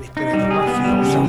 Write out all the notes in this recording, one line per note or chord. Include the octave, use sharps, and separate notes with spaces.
D#4
G3
G#4
B3
G3
C#3